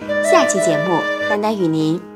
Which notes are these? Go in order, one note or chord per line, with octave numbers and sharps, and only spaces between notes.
D5
E5
D5
E5
D5